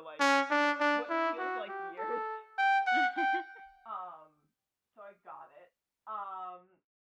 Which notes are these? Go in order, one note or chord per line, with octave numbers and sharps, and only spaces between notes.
C#4
D4
D4
E4
F#4
G4
A4
G5
F#5
G5